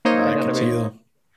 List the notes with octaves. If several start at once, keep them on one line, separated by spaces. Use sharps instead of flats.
A#3 D#4 C5 C#5 D#5